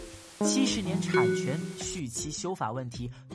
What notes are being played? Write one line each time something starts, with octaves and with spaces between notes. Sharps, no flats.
G#3 D#4
E3 F#3
F#4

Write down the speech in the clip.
七十年产权续期修法问题